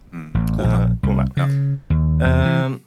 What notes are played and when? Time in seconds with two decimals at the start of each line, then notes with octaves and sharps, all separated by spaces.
0.35 A1
0.64 A#1
1.03 C2
1.37 C#3
1.90 D#2
2.25 E2
2.45 E3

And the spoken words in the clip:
Mm. Kone. Uh, kone. Ja. Uh,